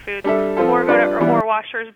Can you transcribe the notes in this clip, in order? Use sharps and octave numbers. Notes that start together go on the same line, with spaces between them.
G3 D4 A4 E5
F3 C4 F4 A4
G3 D4 F4 B4 D5
E3 G3 B3 E4